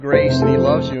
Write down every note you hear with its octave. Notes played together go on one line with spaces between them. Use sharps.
F1 C5
C3
A3 A4
F2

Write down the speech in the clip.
grace and he loves you